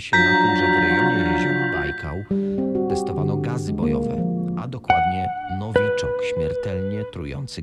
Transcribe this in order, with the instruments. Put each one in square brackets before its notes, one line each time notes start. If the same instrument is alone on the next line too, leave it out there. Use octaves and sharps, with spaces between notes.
[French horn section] F3 F#3 D4 [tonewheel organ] F4 F#4 [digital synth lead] A#5 [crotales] G6 B6
[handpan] G3
C4
F#4
G4
D3
G#3
A#3
F3
[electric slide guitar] F#5
B4